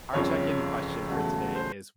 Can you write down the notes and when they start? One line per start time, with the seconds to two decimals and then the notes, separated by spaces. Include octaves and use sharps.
0.13 G1 F2 C#3 C#5
1.09 E2 C#3 F#3 A3
1.55 C5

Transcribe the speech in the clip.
our check in question for today is